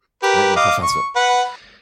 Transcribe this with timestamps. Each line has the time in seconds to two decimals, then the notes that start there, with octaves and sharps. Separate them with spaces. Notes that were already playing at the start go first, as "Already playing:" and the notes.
0.23 G4 A#4 B4
0.56 D#5 F5 D6
0.83 C#6
1.16 B4 F#5